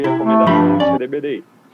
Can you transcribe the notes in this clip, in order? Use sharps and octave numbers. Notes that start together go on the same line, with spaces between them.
C3 E4
A3
G2 F3 G4 B5
C#4 D5